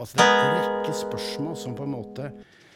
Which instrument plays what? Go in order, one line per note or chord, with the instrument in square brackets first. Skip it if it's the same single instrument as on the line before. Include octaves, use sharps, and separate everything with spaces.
[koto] G#3 B3 A#4